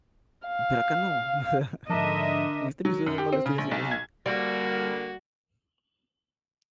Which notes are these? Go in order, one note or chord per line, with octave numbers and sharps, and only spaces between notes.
F5
G#2 D3 F3 D4 A#4 D#5 E5
F#3
F#2
G4
C4
C#3
A#1
B1
G#6
D3 G3 A#3 F#4